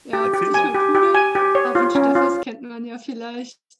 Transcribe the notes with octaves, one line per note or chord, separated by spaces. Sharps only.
G4
G4
G#5
G4
G4
G#5
G4
C#5
F4
C#4
F4